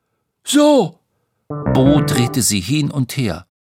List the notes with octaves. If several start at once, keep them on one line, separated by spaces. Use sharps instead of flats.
D3
C2
E3
D3
G4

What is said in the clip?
So. Bo drehte sie hin und her.